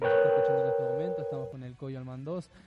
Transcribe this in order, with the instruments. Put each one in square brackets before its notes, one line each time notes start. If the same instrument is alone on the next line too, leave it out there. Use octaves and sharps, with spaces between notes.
[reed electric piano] A#4 B4 C#5 G5 F#6